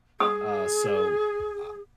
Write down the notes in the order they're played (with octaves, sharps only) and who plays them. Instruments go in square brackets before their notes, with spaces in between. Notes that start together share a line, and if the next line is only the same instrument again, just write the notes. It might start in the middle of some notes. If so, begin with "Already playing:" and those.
[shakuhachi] G#4 [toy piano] D#6